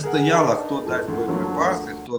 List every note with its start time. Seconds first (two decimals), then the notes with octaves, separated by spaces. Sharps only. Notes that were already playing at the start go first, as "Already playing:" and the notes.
0.03 G#4 A#4 F#5
0.32 D4 D#4 A#4 B4 A5
0.83 F2 A2
1.08 D2 A2
1.27 G2 D3 F3 F#3 A#3
1.60 D2